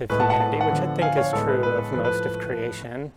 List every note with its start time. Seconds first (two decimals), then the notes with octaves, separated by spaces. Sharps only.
0.10 A2 G#3 B3 B4
0.20 F#5 A5
0.30 F#5 A5
0.40 F#5 A5
0.61 F#5 A5
0.71 D3 F3 B3
1.02 F5 G#5
1.17 C#5 F5
1.33 A2 G#3 B3 A4
1.48 B4
1.63 B4
1.79 B4
1.94 A2 F3 A3 B4
2.04 B4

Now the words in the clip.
of humanity, which I think is true of most of creation.